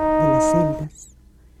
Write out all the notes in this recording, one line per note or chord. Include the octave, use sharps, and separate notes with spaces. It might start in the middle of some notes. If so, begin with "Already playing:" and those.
Already playing: D#4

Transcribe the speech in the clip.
de las celdas